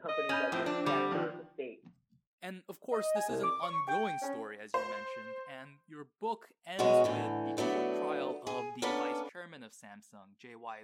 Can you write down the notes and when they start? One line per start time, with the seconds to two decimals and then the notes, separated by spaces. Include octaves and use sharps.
0.08 D#5
0.29 C#4 B5 G6 D#7
0.52 A2 F3 C4
0.66 D4
0.86 D3 G3
1.11 D#3 F3 D4
2.92 D#5
3.16 G#5
3.29 C2
3.43 D6
3.62 C#6
3.88 G5
4.22 C#4
4.74 C5
6.79 B2 G#3 C#4 F#4
7.04 A2 D3 E3
7.57 D3 F#3 A3 B3 D4
8.47 G#4
8.82 A#3 B3 C#4 D4 A4 B4